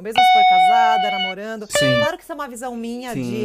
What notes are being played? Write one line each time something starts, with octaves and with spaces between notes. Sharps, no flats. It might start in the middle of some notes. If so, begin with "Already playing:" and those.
F#5
D5